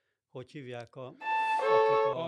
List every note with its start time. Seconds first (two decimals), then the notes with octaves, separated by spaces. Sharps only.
1.22 A5
1.62 A4 C#5